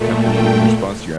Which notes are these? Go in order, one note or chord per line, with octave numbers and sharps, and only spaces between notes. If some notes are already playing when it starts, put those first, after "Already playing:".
Already playing: A#2 A3
G5